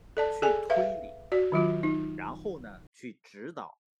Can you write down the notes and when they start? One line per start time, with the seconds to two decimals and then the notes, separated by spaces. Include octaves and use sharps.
0.17 A4 D5 A5
0.42 G#4 A4 D5 G#5
0.70 B4 E5 F5
1.32 F#4 D5
1.52 D#3 F#3 F4
1.83 D#4